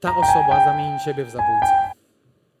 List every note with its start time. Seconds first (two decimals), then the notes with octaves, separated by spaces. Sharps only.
0.07 A#5
0.23 G5
0.28 G#5
0.51 G5
1.39 G#5
1.62 G5